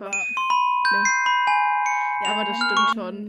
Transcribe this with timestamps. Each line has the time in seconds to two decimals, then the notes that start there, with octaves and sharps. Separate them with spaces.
0.13 D#7
0.37 C6
0.50 B5
0.85 G6
1.05 C7
1.26 B5
1.47 G#5
1.86 C#7
2.25 F7
2.61 F6
2.77 C#6